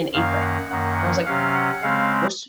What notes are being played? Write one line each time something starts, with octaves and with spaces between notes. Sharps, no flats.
F#2 D#3 A#3 F5
F#5
F#2 D#3 A#3 F#5
F#5
C3 F#3 C#4 F5
F#5
C#3 G#3 C4 F5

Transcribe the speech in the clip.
an apron. And I was like, what's,